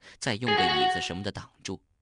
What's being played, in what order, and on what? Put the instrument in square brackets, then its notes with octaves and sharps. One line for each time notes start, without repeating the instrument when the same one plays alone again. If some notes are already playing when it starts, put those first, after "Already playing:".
[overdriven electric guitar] G#4
F#4
F#4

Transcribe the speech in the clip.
再用个椅子什么的挡住，